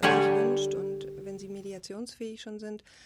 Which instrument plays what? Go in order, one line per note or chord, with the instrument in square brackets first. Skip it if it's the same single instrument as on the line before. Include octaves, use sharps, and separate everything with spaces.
[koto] D3 G3 G4 C#5 G#5